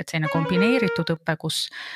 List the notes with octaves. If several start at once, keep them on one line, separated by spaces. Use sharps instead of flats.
C#5
C#4
B4
A#4